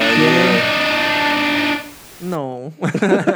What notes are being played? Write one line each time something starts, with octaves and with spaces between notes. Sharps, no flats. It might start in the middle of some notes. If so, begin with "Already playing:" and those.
D4 D#4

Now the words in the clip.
tiene miedo. no.